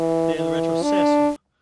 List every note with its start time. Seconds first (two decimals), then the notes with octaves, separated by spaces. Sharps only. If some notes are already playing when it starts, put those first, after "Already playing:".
Already playing: E3
0.36 E3
0.82 D4